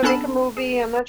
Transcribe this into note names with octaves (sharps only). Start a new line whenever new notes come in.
B3 C#4 D4 A4 A5 B5
G#4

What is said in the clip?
to make a movie. I'm not